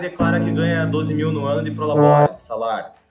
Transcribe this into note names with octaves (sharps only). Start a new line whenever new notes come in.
A2 E3 A3 C#4
D3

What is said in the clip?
declara que ganha 12 mil no ano de prolabore, de salário.